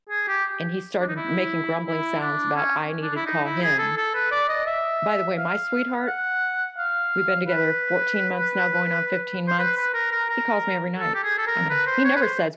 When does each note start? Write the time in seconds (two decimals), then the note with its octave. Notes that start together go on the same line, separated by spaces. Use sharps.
0.10 G#4
0.28 G4
1.01 D4
1.08 D#4
1.16 E4
1.86 E4
2.20 D4
2.56 C#4
3.02 D4
3.16 E4
3.26 D#4
3.45 E4
3.62 G#4
3.79 A4
3.97 A4
4.15 B4
4.31 D5
4.49 D#5
4.67 E5
5.37 F5
6.07 F#5
6.78 F5
7.49 B4
9.48 C5
9.59 B4
9.77 B4
9.94 A#4
10.12 A#4
10.29 A#4
10.99 A4
11.15 G4
11.23 G#4
11.38 A4
11.47 A#4
11.70 B4
11.87 C5
12.05 C#5
12.16 B4
12.22 C5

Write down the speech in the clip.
And he started making grumbling sounds about I needed to call him. By the way, my sweetheart, we've been together 14 months now, going on 15 months. He calls me every night. I don't, he never says,